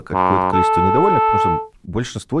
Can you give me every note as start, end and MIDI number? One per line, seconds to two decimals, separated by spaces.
0.13 0.51 42
0.52 1.63 69